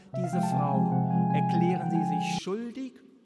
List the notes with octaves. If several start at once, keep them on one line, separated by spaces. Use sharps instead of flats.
C3 E5
F5
F3 G#3 G5
A5
C3 G#5
F3 G#3
C3 F#5
F3 G#3 G#5
C3 G#5
F3 G#3 G5
D3 F#5
G5
F3 G#3
G#5
D3